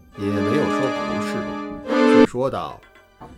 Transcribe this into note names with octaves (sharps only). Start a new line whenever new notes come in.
G#3 D4 G#4 D5
B3 D4 A4 C5